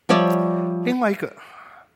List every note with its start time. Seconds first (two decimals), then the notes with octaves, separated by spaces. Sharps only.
0.09 F3 G3 C#5 D5 E5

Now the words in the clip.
另外一个，